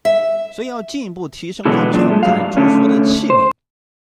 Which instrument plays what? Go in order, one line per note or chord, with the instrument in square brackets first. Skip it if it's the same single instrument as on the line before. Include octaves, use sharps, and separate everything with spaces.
[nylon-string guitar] E5
[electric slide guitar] B2 D3 E3 F#3 G#3 B3
F#2 A#2 D4
G#3 A3
G2 F#3 F5
D3 A3 C#4
C5